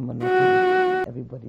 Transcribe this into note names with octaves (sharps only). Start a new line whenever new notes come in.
F#4